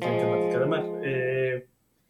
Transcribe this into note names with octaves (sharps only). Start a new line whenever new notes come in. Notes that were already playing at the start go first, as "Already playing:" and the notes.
F3 G#3